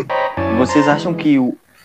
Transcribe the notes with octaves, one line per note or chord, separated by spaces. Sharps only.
C5 C#5 D#5 G5 A#5 B5
F#2 E4 C#5 D5 G#5 A5
C5 A5 A#5 C6
E3 G#3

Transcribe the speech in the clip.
vocês acham que o,